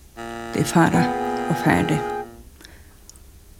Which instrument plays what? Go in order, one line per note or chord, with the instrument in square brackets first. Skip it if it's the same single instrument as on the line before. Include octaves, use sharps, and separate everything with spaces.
[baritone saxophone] A#2
[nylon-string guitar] B3 [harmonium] G#4 G5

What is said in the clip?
det är fara och färde.